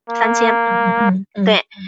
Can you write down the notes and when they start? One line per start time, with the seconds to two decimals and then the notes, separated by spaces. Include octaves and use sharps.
0.10 A#3